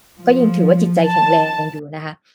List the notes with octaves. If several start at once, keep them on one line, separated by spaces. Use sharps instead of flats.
F3
A5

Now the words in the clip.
ก็ยังถือว่าจิตใจแข็งแรงอยู่นะคะ